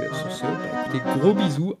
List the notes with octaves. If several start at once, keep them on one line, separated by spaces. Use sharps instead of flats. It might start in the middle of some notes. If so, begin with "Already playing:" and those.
Already playing: D#5
C3 D#3
F#3
B3 D#4
C5
F#3 D#5
B3 D#4
C3
F#3 C4 D#4
C3 C5
F#3 C4 D#4 C5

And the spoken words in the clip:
Sur ce. Bah écoutez, gros bisous.